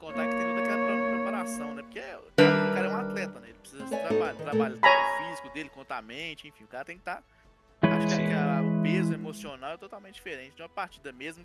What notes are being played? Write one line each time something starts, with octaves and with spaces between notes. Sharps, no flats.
A#3 C#5
D#3 G3 D4 A#4 B4 E5
C4
B4 C#5 D5 E5 G#5
B3 D#4 F#4 A4 C#5
B4
D#3
A#2 A3 A4 A#4
C#5 G#5 A#5 B5
E3 G#3 E4 B4 C#5